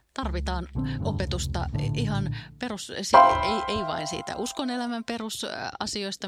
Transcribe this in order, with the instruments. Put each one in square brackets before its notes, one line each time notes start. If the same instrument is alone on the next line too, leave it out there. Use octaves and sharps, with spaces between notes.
[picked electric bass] C#2
A#1 D3 D#3 C4
F1 G2 D3 G3
F1 C#2
A#1 A2 D3
[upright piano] C5 E5 F5 G5 B5 C6